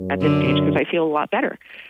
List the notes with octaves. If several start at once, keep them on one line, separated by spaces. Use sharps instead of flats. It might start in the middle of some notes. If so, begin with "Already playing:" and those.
Already playing: F#2
D3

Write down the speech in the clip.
at this stage because I feel a lot better."